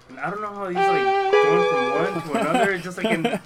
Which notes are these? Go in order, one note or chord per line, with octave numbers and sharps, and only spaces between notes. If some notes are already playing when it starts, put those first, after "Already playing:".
G4 G5
G#4 B4 G#5 D6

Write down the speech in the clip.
and I don't know how he's like going from one to another, just like in